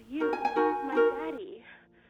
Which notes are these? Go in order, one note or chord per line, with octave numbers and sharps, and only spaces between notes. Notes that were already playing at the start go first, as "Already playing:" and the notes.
D#4 F#4 A#4
G#5
G#5
D#4 F#4 A#4
D#4 F#4 A#4